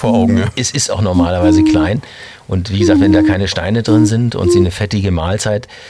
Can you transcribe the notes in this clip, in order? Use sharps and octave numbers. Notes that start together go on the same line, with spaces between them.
A#3
C4
D#4
F4
D#4
C#4
D#4
D#4
F4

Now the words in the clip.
vor Augen. Ja. Es ist auch normalerweise klein. Und wie gesagt, wenn da keine Steine drin sind und Sie eine fettige Mahlzeit